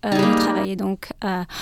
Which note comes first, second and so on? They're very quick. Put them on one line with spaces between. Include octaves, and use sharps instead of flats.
D#4 G#4 G3 A#3